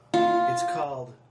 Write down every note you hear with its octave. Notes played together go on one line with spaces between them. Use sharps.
F4